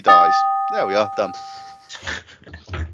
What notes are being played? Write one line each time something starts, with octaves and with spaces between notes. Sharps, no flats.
G5 D#6 A6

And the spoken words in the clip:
dies. There we are, done.